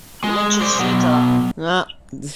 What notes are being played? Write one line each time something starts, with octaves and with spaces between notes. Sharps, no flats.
G#3
C5 D5
B2 F#3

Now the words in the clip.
Lecce ist Vierter. Ja,